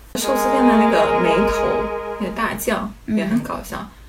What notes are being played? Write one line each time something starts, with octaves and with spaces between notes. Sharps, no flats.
G#3 A#4